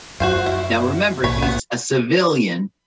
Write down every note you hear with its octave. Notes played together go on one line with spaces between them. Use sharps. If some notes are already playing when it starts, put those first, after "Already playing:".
F#2 F#3 F#4 C5 F5
E4
B1 A2 A#3 C#5 B5
B3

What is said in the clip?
Now remember, he's a civilian